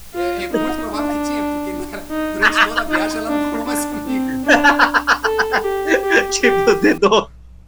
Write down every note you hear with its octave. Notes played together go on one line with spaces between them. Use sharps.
F4
D#4
D4
D#4
D#4
D#4
D4
D4
C4
D4
A4
G4
G4
G4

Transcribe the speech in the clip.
é, é muito provável que tinha, porque durante toda a viagem ela não falou mais comigo. tipo, dedo.